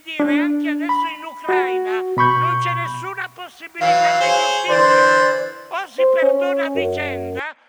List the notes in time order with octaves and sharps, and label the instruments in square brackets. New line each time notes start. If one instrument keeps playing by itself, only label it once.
[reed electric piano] D4
B5
F#4
B2 B5 C#6 G6
[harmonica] E3 F#3 [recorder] F5
[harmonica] G#4 C5 C#5
[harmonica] D3 E3 [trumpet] C5 [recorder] D5
[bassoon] C5
C#4
F#2